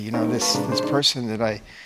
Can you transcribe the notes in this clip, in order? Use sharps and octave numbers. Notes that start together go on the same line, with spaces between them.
C4 D#4 A#4 C#5
A3 F#4
B4 F5 A5 B5 C#6
A2 C3 G#3 D4 G#4 A#5
C3 D4 G#4 C5
D#4 D5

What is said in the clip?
You know, this this person that I